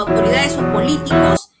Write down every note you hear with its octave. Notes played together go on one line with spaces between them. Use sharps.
E2 B2 F#3 E4
E2 B2 F#3
E2 B2 F#3 E4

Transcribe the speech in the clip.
autoridades o políticos